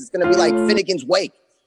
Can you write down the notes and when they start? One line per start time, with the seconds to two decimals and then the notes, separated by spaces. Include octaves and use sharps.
0.24 A2 F4
0.46 A2